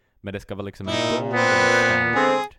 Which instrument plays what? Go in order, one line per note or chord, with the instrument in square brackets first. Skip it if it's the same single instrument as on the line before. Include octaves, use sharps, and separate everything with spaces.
[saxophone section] A#2 [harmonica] D#4 E4
[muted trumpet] B3 [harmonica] C4 B4
[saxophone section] D3 G#3 C4 [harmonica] G#4